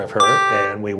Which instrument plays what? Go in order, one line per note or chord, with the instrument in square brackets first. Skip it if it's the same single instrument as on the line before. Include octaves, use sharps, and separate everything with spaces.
[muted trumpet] G4 [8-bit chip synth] D6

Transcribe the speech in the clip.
of her, and we